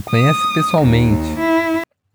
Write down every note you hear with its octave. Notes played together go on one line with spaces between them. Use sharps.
D#6
D#2
E4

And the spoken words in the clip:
conhece pessoalmente.